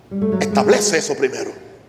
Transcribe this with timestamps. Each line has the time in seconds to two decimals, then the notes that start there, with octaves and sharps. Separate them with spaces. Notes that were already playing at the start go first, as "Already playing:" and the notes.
0.11 G3
0.22 A3
0.32 F#3
0.42 A3
0.52 G#3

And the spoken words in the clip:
Establece eso primero,